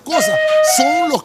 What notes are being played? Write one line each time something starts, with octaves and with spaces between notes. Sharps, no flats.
F5
D#5
D#5
F#5
F5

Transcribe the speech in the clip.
cosas, son los